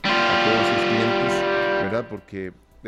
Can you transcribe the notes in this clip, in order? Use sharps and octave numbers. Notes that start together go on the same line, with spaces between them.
G3 F4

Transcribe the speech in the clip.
a todos sus clientes, ¿verdad? Porque